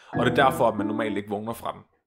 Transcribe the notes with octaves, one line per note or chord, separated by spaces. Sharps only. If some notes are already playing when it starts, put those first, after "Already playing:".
D#2 B2 E3 B3 F5 G#6
D4 E4